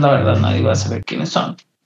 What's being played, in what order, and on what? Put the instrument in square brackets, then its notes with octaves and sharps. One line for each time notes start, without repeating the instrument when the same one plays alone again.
[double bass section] G2